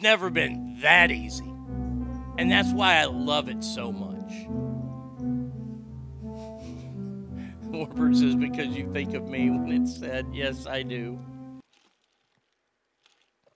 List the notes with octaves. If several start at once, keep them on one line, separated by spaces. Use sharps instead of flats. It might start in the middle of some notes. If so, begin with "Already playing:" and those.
C2 B2 B3
C2 C3 B3
C4
C2 B2 B3
C4
F#2 B3
E2 B2
A3
F#2 G3
A3
E2 C3 A3
C4
D2 C3 B3
A3
D2 C3
A3
E2 C3
G3
E2 B2
A3
E2 C3 B3
B3
F#2
A3
E2 B2 B3
D2 C3 C4
C4
D2 C3 B3
C4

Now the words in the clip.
never been that easy. And that's why I love it so much. Warbird says, because you think of me when it's said. Yes, I do.